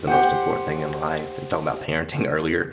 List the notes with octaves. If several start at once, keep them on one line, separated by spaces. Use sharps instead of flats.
G4 C5 F#5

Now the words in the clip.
the most important thing in life. They talk about parenting earlier.